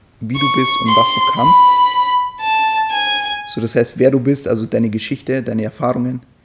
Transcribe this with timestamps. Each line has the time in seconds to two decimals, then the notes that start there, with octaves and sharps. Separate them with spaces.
0.36 C#6
0.87 C6
1.38 B5
2.40 A5
2.91 G#5